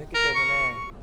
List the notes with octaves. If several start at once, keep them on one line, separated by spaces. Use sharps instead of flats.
A#4
C#6